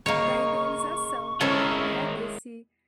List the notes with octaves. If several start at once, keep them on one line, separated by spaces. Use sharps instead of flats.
C#3 A#3 D#4 A#4 C#5 C#6
G#3 C#4 E4 A4 A#4 C5 C#5